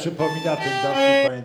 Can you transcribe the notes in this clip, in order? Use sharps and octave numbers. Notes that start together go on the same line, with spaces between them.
A5
G4
C#4 C#5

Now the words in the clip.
przypomina ten dowcip, panie